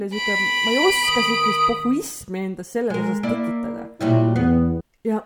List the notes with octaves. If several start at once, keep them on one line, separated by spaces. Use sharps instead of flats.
B5 D7
D#3 D#6
G#3 A#4
A#3 E4 D5
A#2 F#3 G3 E4
E2 B3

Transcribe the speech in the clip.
ja siuke, ma ei oska siukest pohhuismi endas selles osas tekitada ja